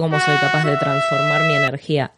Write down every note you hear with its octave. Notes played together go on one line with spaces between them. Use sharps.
F#4
E5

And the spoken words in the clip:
cómo soy capaz de transformar mi energía